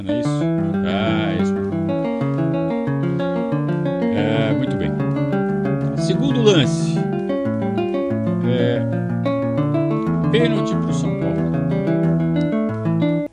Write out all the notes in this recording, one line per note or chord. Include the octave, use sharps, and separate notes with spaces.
D4
D3
E3
G2
G3
G2
E3
G2
G3
G2
E3
C#4
A#3
C#3
E3
C#4
A#3
C#3
F3
C#4
A#3
D3
F3
C#4
A#3
D3
C#3
D4
G3
D2
C#3
D4
G3
D2
C#3
D2
E3
D2
C#3
D2
E3
D2
G3
F4
C#4
A2
G3
F4
C#4
A2
F3
A#2
C#4
A#2
F3
A#2
C#4
A#2
D3
E4
A3
E2
D3
E4
A3
E2
C#3
G3
E3
E2
C#3
G3
E3
E2
E3
D4
A3
A2
E3
D4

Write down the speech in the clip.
Não é isso? Ah, é isso mesmo. É, muito bem. Segundo lance. É, pênalti para o São Paulo.